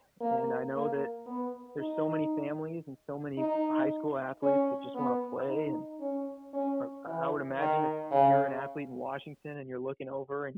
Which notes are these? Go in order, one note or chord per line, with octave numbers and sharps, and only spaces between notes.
A#3
A#3
B3
D#4
D#4
C#4
B3
D#4
C#4
C#4
E3
D#3
C#3